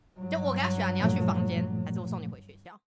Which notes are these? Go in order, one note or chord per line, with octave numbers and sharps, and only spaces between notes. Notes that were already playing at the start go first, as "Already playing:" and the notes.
G2 F#3
A#2 F3 A3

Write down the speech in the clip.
就我给他选啊，你要去房间，还是我送你回学校？